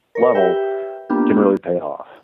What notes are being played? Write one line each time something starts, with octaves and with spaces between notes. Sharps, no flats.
A#4 C#5
G4 B4 E5 G5
A#3 B3 D4 F4 G4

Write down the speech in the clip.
level can really pay off.